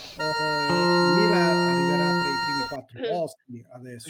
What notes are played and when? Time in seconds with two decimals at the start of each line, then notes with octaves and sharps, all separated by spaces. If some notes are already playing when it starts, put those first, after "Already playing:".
0.20 A#5 F6
0.70 F3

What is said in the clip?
uh, il Milan arriverà tra i primi quattro posti adesso.